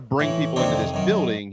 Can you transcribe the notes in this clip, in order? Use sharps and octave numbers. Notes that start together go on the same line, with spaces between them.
A2 E3
F2 C3 D#3 C4 D4
F#2 D#3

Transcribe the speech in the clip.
bring people into this building